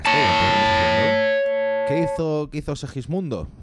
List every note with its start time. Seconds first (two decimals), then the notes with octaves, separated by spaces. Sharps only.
0.06 C#5 A5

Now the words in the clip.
está, y entonces vamos haciéndolo. ¿Qué hizo, qué hizo Segismundo?